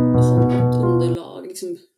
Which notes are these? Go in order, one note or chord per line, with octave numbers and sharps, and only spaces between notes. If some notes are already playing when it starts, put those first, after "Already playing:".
Already playing: B2 B3 D#4
B2
B2
B2
F4